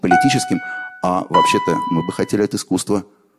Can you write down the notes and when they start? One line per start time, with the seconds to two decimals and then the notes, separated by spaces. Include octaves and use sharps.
0.11 F#5
1.34 B5